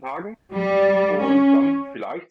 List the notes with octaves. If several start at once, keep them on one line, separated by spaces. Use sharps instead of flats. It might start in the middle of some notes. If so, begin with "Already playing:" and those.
G3
C#4